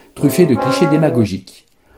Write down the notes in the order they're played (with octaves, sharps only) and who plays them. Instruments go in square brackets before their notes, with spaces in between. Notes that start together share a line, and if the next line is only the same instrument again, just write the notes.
[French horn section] F2 A2 C3
[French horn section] B2 G#3 C4 [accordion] C#4
[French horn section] G2 E3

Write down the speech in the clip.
truffée de clichés démagogiques.